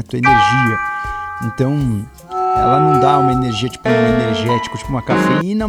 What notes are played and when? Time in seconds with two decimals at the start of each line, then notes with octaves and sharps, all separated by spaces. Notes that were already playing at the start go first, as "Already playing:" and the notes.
0.23 G#5 D6 G6 B6 D7
2.28 F#4 F#5 A5 E6
3.85 A3 A#3
4.49 B5
5.09 D#3 F#3 G#3 C4